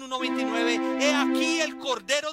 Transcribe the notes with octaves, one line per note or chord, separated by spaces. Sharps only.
C4 E4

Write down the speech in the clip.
1.29, he aquí el Cordero